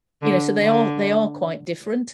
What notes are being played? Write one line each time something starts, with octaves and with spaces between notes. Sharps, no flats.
D3
D3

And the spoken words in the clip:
you know, so they are they are quite different.